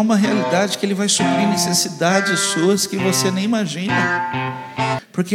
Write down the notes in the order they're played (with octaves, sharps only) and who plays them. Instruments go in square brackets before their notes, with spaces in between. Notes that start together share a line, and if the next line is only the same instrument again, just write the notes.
[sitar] C3
B2
[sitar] C3 [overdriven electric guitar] F3
[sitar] G3
[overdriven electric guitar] C3
[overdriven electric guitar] B2 [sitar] F3
[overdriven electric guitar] C3
[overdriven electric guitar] C3 [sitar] A3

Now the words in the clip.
a uma realidade que Ele vai suprir necessidades suas que você nem imagina porque